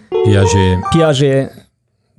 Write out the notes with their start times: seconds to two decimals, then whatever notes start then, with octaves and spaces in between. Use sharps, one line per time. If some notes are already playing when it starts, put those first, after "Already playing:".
0.12 F#4 A4
0.42 A#4 A#5
0.83 G5 D6